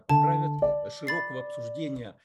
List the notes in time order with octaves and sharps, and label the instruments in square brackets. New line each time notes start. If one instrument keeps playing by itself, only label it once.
[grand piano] D3 [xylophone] A5
[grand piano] D5
[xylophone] B5 A6 C7